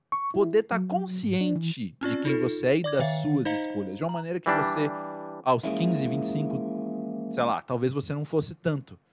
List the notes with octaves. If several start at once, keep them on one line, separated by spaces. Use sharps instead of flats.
C#6
E4
F#3
G#2
D4
E3
C4 C#4 F4 D5
D#4 F4 A4
D5 D6 G#6
D#3 C#5 E5 F5 A6
D#4 C5 D#5 F5 A#5
A#5
E3 G3 D4
E3 F3 G#3 A#3 C#4 E4